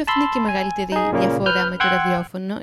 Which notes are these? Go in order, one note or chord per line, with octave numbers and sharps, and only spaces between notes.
A5 B5 C6 E6
G#5
D#4 G#4
A#2 C#3 A#3
B4 F6 G6
F#5 G5 C6 E6 F#6 G#6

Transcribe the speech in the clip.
αυτή είναι και η μεγαλύτερη διαφορά με το ραδιόφωνο,